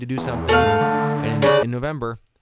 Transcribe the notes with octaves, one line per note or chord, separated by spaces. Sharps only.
E2
A3 F5
G#2
D3
C#3 D4